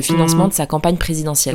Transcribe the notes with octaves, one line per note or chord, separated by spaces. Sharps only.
E3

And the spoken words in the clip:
financement de sa campagne présidentielle.